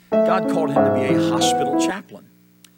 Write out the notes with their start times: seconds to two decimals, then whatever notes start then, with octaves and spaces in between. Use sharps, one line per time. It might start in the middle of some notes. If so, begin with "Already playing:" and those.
0.12 A3 E5
0.44 C#4
0.76 G#2 E5
1.09 E3
1.40 B3 F#5
1.73 E4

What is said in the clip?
God called him to be a hospital chaplain.